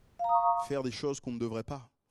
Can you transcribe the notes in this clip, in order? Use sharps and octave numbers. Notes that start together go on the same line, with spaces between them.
F5 A#5 C#6 D#6